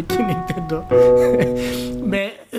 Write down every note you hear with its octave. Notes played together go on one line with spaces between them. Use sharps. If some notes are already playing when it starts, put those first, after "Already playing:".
F#4
B2